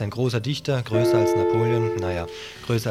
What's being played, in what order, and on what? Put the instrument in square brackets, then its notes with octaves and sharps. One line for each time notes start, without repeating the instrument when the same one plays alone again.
[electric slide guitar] F4 D#5 [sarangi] A4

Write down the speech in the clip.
ein großer Dichter, größer als Napoleon, naja, größer